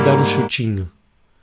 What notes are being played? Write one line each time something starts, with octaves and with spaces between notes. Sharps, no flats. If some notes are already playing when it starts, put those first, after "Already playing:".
Already playing: G#2 G3 A#3